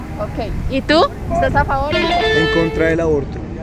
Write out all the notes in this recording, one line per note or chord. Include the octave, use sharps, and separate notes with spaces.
F4
E4
F5
A4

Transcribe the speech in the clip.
Ok. ¿Y tú? ¿Estás a favor o en contra? En contra del aborto.